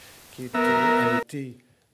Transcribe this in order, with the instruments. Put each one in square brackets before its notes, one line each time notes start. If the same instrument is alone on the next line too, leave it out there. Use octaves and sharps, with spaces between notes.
[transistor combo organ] B3 E5 A#5 [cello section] A#4